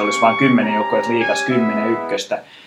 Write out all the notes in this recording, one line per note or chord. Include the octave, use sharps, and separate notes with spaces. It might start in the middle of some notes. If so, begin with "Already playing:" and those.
Already playing: A#3 C#4 G4 C#6
G#3 C#4 G4
A#5
G#5
G#3 B3 E4 E5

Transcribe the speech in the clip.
olisi vain kymmenen joukkueet liikas, kymmenen ykköstä,